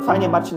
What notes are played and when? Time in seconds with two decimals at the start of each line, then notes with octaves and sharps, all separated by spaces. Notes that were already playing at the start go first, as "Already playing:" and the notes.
Already playing: C#4 G4
0.08 A2 F#3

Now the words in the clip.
fajnie Marcin